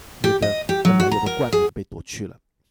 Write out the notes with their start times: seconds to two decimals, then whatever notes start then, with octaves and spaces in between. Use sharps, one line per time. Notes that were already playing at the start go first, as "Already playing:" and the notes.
0.24 G4
0.42 D#5
0.69 G4
0.85 F#3
1.00 F#4
1.12 A#5
1.26 A#4
1.53 G#4